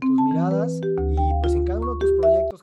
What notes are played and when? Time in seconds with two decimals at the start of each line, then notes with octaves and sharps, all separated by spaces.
0.02 C4
0.18 A5
0.31 E3
0.51 B4
0.83 G4
0.98 D2
1.17 G5
1.30 F5
1.44 F4
1.82 C#6
2.01 G4
2.23 E5